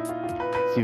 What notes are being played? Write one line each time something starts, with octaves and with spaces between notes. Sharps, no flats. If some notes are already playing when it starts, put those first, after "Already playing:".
Already playing: A#2 D#4 E4
F4
F4
B4
B4